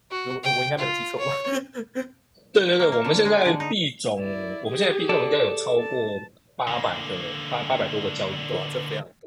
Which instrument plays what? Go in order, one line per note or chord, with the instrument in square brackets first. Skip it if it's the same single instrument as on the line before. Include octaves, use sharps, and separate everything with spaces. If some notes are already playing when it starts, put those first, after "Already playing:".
[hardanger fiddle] F#4
G5
F4
C#5
[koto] A#3
A#3
D3
G#3
D3
D#4
[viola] E4 D5
G4 G#4
[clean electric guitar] A4 D5
[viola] A5
[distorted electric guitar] D3 A#3